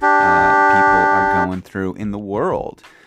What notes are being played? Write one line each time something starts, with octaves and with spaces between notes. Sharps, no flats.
D4 G4